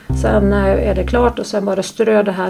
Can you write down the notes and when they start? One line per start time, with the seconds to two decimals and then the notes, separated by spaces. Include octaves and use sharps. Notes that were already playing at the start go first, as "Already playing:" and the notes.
0.09 C2 C3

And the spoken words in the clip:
Sen eh, är det klart och sen bara strö det här.